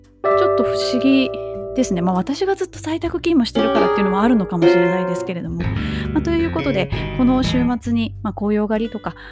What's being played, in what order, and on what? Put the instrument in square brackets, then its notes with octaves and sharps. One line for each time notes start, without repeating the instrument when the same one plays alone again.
[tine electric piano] G4 D5 E5 D6
[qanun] C#4 G4
D4 G#4 A#4
F#3 F4 C5
[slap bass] G#1 F2
D2 G2 B2
F2
C#3
G1 B2 D3 D#3
D1 E3 G#3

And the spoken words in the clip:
ちょっと不思議ですね。まあ私がずっと在宅勤務してるからっていうのもあるのかもしれないですけれども。まあ、ということで、この週末に、まあ、紅葉狩りとか、